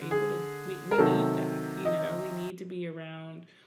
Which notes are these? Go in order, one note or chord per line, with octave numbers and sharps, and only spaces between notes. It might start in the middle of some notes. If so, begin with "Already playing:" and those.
Already playing: D3
G#4
A#4
C3 D#3 F#3 A4
D#5